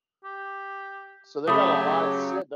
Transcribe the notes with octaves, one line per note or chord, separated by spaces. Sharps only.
G4
C#3 F#3 A3 G4 B5 D#6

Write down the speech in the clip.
So they got Uh, a lot of shit.